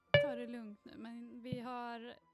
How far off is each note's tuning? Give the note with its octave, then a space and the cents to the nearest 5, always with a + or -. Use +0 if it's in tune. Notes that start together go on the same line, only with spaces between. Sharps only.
D5 -30